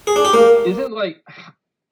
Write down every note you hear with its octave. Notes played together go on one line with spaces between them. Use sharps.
G#4
D4
G4
A#3